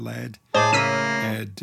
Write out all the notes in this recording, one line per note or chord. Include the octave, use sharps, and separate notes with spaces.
A2 G#4 C5 D#5 A5 D6
C#3 A#3 E6 B6 D#7